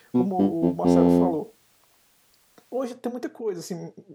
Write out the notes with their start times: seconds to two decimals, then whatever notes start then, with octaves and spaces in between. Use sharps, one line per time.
0.14 B2
0.38 G2
0.62 F2
0.84 F2